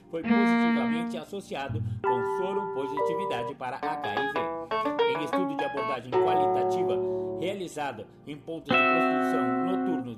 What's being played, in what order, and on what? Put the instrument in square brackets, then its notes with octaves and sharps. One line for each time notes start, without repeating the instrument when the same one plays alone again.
[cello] A#3
[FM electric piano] G2 A#2
[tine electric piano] G4 [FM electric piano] A5 B5 F6
[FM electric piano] A#4 D5 B5
[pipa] D3
G#4
G#4
E3
A3
D4
A#4
E3
C#4
G#5
A3
[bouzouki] A2 F#3
[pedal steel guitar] C4 F#4 E5